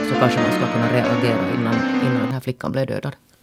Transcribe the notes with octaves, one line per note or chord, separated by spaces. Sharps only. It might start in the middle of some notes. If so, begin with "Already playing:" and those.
Already playing: A#2 A3 D4 A4 D5
B3 F4 F5
F#3 D#4 D#5
A#2
D4
B3 C#4 C#5
F#3
A#2
C4 D4 C5
B3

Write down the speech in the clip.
så kanske man skulle kunna reagera innan, innan den här flickan blev dödad.